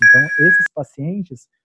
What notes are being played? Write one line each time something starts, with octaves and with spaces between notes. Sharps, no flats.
G#6